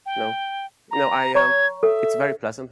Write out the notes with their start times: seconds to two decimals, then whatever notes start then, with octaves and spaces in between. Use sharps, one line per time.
0.06 G5
0.91 A#5
1.35 C#5 A#5 C#6 G#6
1.83 A4 E5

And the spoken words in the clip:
no, no. I um, it's very pleasant